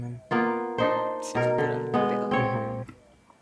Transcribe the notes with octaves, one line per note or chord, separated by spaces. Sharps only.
A#3 B3 F4
D4 D#4 C5
B2 A#4
D3
G#3 B3
C4 C#5